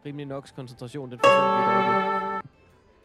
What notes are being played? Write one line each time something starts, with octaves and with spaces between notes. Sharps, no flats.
G3 A4 C#5